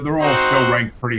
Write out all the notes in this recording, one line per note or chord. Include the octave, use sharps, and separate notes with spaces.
C4 D#4 F#4 C5 F#5